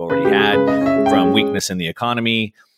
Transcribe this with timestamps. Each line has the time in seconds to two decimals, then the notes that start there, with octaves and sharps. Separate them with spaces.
0.10 C#3 B4
0.25 G#3 G4
0.38 G#3 G#4
0.53 C#3 B4
0.67 C#3 D#5
0.81 C#4 E5
0.96 G#3
1.06 C#4 G5
1.24 G#3
1.39 G#3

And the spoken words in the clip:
already had from weakness in the economy